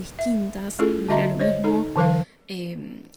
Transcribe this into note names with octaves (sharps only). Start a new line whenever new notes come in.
E5
A3 C#4 E4 F4 G#4 A4
D3 F#4 D#5 E5 A#5 C6
C5 C#5 D#5
D#4 A4 A#5
D3 E3 F#3 A#4 C5 F5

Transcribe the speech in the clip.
distintas, no era lo mismo Em,